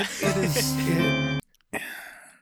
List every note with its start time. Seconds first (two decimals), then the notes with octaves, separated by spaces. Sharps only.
0.23 D2 D5 E5
0.57 C4
0.99 C#3 A3 E4 C5 D6 G6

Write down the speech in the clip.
it- it is. It.